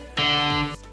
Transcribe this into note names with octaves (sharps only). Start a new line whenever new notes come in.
D3